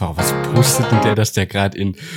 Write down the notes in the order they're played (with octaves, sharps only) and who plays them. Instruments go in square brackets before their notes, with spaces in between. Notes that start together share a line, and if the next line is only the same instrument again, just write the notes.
[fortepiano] C#2 C#3 F3 G#3 [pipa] A#3
[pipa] C4
A#3
C4
A#3
[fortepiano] C3 G3 C4 D#4 G#4 [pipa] C#4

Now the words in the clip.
Wow, was postet denn der, dass der gerade in